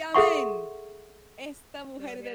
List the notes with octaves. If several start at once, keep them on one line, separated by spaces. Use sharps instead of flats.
G#4 A4 E5 F#5 C6 C#6